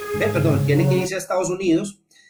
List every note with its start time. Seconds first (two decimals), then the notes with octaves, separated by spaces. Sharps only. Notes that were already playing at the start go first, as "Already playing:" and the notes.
Already playing: G#4
0.14 G#2
0.34 C#3
0.56 C#3
0.77 F#3